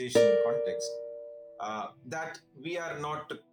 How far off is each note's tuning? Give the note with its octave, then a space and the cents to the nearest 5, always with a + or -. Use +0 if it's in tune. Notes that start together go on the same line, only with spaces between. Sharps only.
A#4 +0 D5 +0